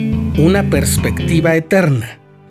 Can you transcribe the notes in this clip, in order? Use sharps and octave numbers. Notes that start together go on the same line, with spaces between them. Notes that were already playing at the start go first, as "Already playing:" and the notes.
Already playing: C#3 A3
E2
E2 G3
C#3
E2
E2
C#3 F3